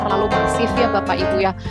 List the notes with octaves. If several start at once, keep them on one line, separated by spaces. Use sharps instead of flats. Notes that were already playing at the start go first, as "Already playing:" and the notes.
Already playing: D#3 F#3 C4
A3
D#3 F#3 A3 C4
C4
A2 G#3 C#4
A2 G#3 D#4